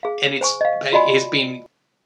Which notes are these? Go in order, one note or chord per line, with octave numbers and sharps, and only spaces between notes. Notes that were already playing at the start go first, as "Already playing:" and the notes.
G#4 F5
C5 G#5 C#6
D#5 F5
F4 F#4 D5 D#5 G#5 B5